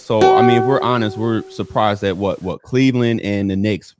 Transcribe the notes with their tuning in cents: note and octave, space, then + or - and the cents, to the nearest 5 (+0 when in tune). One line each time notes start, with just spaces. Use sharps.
F#4 +45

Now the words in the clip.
So, I mean, if we're honest, we're surprised at what what Cleveland and the Knicks